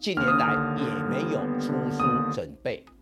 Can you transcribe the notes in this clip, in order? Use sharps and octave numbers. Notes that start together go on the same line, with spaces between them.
D#2 F6
D#6
F6
D3
D3
G3
B3
D3
D#2 D#6